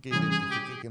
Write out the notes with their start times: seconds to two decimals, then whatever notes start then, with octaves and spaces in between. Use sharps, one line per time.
0.12 C3 E3 G3 C#4 G#4
0.31 G#4
0.51 G4